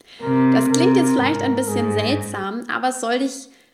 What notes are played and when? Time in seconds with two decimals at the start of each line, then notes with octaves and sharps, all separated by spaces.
0.21 C3 A#4
0.70 C3 A#4
1.19 G#2
1.68 G#2 G#4